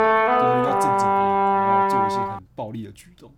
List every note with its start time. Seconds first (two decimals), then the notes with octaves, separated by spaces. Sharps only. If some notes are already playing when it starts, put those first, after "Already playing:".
Already playing: A3
0.28 B3
0.68 G3